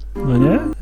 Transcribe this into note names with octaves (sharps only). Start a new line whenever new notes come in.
G3 A#3
F4
G#2
A#3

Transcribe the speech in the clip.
no nie?